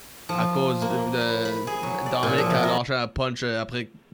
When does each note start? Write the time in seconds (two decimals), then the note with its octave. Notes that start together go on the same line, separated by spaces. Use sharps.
0.29 F3
0.82 A#3
1.21 B5
1.45 B5
1.67 G#4
1.83 F#3
2.06 D5
2.23 A#2
2.38 F3
2.50 C3
2.63 A#4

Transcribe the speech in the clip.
À cause de, de Dominic qui a lâché un punch euh, après.